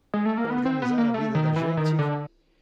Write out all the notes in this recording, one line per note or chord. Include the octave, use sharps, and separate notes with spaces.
G#3
A3
A#3
B3
C4
B3
A#3
A3
D#3
E3
D#3
D3